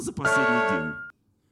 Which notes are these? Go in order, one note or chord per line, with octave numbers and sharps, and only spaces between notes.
A3 D4 C#5 F6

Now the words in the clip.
за последний день?